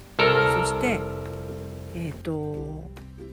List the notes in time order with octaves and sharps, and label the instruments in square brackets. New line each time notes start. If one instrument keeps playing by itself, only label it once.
[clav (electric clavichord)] C2 A4 A#4